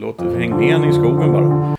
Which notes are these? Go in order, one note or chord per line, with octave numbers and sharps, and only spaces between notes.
F2
D3 F3
F2
D3 F3
D3